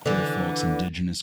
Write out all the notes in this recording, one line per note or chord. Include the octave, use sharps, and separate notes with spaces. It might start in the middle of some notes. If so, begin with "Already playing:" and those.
D3 E3